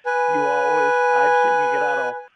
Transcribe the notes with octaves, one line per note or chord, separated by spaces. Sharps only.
B4 G#5